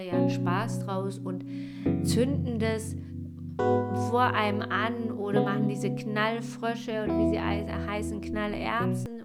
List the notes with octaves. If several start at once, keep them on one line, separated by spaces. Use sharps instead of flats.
B2 F#3 C#4
F#2 C#3 E3 B3
G#2 G#3 B3 F#4 B4
C#3 G#3 B3
E2 E3 B3 E4
B2 F#3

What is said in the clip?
ja einen Spaß draus und zünden das vor einem an oder machen diese Knallfrösche oder wie sie heißen, Knallerbsen